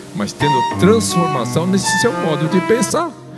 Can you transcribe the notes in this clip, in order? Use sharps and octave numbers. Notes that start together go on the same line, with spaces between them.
A#5
G2
F#4
B2
A5
F3
E4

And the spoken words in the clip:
mas tendo transformação nesse seu modo de pensar.